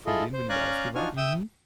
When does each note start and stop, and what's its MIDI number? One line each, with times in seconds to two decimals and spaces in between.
0.06 0.24 64
0.06 0.24 65
0.06 0.24 68
0.06 0.24 69
0.06 0.24 75
0.33 0.47 72
0.49 0.88 61
0.49 0.88 74
0.49 0.88 77
0.49 0.88 80
0.49 0.88 82
0.49 0.88 90
0.95 1.08 62
0.95 1.08 63
0.95 1.08 65
0.95 1.08 66
0.95 1.08 80
0.95 1.08 89
1.17 1.33 76
1.17 1.33 79
1.17 1.33 87
1.17 1.33 88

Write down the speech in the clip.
von denen bin ich aufgewacht. Mhm.